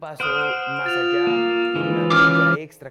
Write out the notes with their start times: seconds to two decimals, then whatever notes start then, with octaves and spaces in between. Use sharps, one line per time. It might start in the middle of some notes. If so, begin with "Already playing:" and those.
0.20 C5 F#5 D#6 F6 D7
0.86 F4 A6 F7
1.27 A#3
1.76 G#2 E3 G#3 F4
2.10 C#4 D6 F6